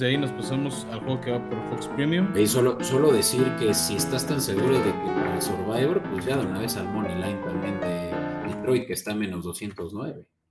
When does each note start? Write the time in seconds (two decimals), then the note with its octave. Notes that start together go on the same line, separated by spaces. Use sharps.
0.14 G#2 F#4
0.43 F3
0.73 A2
1.02 F3
1.31 G#2 F#4
1.51 G#4
1.61 D#3
1.71 A4
1.91 A2 A#4
2.21 E3
2.50 A#2
2.80 F3
3.09 A2 A4
3.38 E3
3.68 E2
3.98 C#3 E3
4.27 F2
4.57 C#3 F3
4.63 A#4
4.75 A4
4.86 F#2 G#4
5.08 F#4
5.16 D3 F3 G4
5.46 A2 G4
5.75 E3
6.04 F2
6.34 C3 D#3
6.64 A#2 G4
6.84 G4
6.94 F3
7.04 C#5
7.23 G2 C5
7.42 B4
7.53 D3 F3
7.62 C#5
7.82 F2 D#5
8.12 D3 F3
8.41 G#2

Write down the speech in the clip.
De ahí nos pasamos al juego que va por Fox Premium. Y solo, solo decir que si estás tan seguro de que para Survivor, pues ya de una vez al Money Line también de Detroit, que está a menos 209,